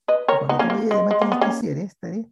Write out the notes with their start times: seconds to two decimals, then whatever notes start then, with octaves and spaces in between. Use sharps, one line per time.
0.08 B4 D#5
0.28 A#4 C#5
0.49 B3 D#4
0.59 A#3 C#4
0.70 A#3
0.91 G#3
1.11 G#3
1.22 A#3
1.32 B3
1.41 A#3 C#4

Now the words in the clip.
o cuando tú ves elementos de estas series,